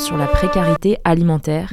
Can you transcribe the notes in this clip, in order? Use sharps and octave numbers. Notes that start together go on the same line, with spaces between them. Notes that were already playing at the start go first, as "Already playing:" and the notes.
Already playing: D4
C5
D5
D5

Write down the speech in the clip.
sur la précarité alimentaire.